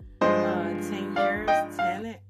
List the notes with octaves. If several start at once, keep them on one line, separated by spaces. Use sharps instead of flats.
G2 F3 G#3 C5 D#5
D5 F5
D#5 G5
F5